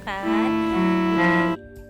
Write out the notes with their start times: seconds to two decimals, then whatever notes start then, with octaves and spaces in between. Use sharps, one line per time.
0.23 A3 E4
0.70 F#3
1.16 F3